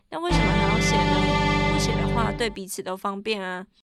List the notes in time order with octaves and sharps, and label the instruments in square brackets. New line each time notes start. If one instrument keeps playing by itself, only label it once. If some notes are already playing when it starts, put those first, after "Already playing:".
[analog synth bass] G1 [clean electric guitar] E3 [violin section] D4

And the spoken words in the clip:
那为什么还要写呢？不写的话，对彼此都方便啊。